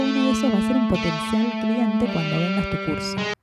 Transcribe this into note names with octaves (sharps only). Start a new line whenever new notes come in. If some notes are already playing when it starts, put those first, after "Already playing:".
Already playing: A3
A3
G3
G#3